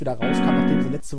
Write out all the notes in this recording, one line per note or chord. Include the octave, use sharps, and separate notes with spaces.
F#3 A#3 B3 C#4 F#4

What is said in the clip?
wieder rauskamen, nachdem sie letzte